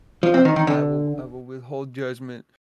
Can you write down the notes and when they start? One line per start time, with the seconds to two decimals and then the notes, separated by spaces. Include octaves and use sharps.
0.23 F3
0.34 C4
0.45 D#3
0.56 D#3
0.67 D3